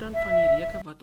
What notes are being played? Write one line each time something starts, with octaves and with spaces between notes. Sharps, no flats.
E5